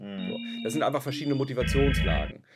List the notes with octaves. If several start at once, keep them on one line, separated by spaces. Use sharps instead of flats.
A#3
D4
A1 E2 D#3 E3 F#3 G#3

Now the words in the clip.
Mhm. So. Das sind einfach verschiedene Motivationslagen.